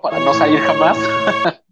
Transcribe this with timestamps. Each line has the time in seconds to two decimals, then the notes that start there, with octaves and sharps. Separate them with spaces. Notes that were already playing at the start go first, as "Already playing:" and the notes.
0.12 E3 C#5
0.33 A2
0.54 A2 C#5
0.75 E3
0.95 A2 C#5
1.16 A2